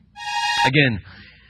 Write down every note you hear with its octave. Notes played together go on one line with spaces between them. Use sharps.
G#5 A#5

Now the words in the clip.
Again,